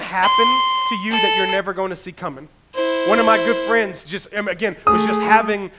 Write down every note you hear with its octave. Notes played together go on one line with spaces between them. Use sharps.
C6
A4
E4 C5
A3 G#4 D#6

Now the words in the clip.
happen to you that you're never going to see coming. One of my good friends just, um, again, was just having